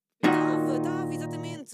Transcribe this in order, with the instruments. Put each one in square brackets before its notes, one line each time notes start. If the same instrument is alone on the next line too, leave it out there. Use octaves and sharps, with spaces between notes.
[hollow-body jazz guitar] A#2 D#3 D#4 F#4